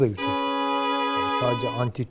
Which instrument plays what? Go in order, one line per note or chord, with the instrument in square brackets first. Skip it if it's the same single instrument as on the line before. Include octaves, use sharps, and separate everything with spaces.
[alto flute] C#4 [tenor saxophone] G#4 [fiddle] B4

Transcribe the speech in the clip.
da yutacak. Ya bu sadece anti